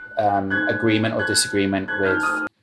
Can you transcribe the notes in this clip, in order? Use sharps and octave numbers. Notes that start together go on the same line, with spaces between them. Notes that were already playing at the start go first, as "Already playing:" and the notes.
Already playing: F#6
F#6 G#6
F#6 G#6
F#6 G#6
F6 G6
D#6 F6